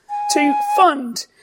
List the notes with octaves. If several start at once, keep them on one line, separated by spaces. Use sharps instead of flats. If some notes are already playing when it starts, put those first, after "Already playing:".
G#5